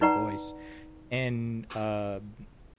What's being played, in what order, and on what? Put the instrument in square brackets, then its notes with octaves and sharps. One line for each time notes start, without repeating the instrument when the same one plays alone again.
[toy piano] D#4 B4 D5 F#5 A#5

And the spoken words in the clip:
or voice. And, uh,